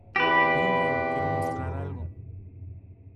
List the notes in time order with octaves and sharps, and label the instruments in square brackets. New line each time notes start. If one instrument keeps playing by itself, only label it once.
[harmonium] E2 E3 C4 [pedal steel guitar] G4 B4